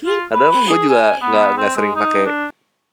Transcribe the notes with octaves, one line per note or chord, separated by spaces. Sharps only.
F4
B4
G#4
G#5
B3
C4
G#3
D#4
D4